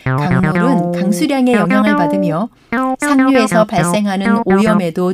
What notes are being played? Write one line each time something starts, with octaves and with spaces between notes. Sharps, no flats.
C3
D3
C3
D#3
F3
G#3
C4
D4
A#3
C4
D4
C4
C4
F3
D#3
F3
A#3
G3
F3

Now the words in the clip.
강물은 강수량의 영향을 받으며 상류에서 발생하는 오염에도